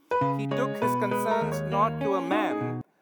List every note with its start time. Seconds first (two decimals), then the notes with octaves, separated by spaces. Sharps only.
0.11 B4
0.21 C#3
0.51 G#3 C#5
0.82 B2 B4
1.11 G#3 B4
1.31 A#4
1.41 D#2
1.52 C#5
1.72 A#3
2.01 C#4
2.31 D#4 F#4
2.50 G#4
2.61 B2